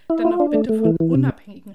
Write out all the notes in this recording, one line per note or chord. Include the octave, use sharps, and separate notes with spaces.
E4
F4
D4
A3
A3
E3
E3
C3